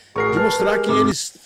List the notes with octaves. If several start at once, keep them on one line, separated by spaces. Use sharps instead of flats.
A1 F#4 G#4 A#4 C#6 C7
B4 G#5 A5 F6
G#3 G4 A#4
G#2 C3 D6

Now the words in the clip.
de mostrar que eles